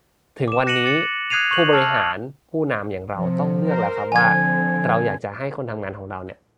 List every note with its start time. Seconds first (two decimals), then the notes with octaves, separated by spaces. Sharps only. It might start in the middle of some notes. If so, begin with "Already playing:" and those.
0.48 D6 E7
0.67 F#6 A#6 C#7 D#7 E7 F#7
0.84 D6 A6 C#7
1.30 D#6 F#6 G#6 C7 D#7 F7
1.51 C#6 G6 F#7
1.73 A5 E6 F6
3.15 C3 F3
3.67 A#4 C5
4.12 D3 F3 C4 G#5 G#6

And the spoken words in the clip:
ถึงวันนี้ผู้บริหารผู้นำอย่างเราต้องเลือกแล้วครับว่าเราอยากจะให้คนทำงานของเราเนี่ย